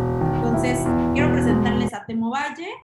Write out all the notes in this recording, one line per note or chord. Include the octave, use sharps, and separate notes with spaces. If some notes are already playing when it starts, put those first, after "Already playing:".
Already playing: E1
D#3
E4
E2
E1
G#3